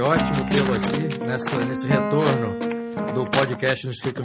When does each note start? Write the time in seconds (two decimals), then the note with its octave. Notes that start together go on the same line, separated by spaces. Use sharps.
0.16 C2
0.51 G3
0.85 A#3
1.21 A#3
1.56 C4
1.90 G#3
2.26 A#3
2.61 A#3
2.97 G#3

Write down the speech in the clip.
ótimo tê-lo aqui nessa, nesse retorno do podcast no Instituto